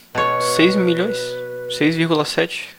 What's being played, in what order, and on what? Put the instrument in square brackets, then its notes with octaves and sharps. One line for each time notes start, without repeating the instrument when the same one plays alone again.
[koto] B2 C#5 [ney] B4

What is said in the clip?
6 milhões. 6,7.